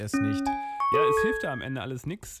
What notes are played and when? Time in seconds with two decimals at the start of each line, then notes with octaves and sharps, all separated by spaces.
0.14 C#4
0.47 G#5
0.80 C#6
0.94 A4
1.17 G#6